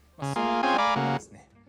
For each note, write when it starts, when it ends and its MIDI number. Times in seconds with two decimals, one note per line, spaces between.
0.22 0.33 49
0.36 0.61 58
0.36 0.61 65
0.36 0.61 68
0.63 0.77 60
0.63 0.77 61
0.63 0.77 65
0.63 0.77 68
0.63 0.77 79
0.63 0.77 80
0.78 0.94 74
0.78 0.94 77
0.78 0.94 80
0.78 0.94 82
0.78 0.94 83
0.78 0.94 86
0.96 1.17 49
0.96 1.17 58
0.96 1.17 66